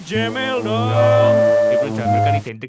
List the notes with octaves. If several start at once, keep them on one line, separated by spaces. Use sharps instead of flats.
A2
D5
G#2 F5